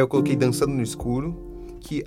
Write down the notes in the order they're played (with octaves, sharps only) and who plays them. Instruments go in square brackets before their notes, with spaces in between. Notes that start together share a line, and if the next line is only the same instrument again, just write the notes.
[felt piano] D3 F3 F4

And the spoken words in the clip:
eu coloquei Dançando no Escuro, que